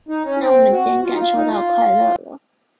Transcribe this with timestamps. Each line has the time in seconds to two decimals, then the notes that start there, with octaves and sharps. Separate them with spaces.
0.09 D#4
0.24 C#4
0.40 C4
0.72 F#4
1.04 F4
1.13 D#4
1.20 F4
1.35 D#4
1.51 F4